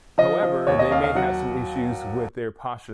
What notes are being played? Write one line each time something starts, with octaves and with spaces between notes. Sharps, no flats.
F3 D#5
F3
D#2 C#5
D#5
D#2 F5
F5
F#3 F#5